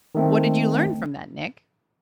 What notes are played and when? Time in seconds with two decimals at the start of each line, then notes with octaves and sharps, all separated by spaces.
0.15 D#3 A3 C4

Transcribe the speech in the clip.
what did you learn from that, Nick?